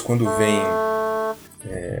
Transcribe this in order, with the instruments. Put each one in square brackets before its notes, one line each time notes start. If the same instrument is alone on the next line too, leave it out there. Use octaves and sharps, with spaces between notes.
[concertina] A3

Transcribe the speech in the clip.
quando vem é,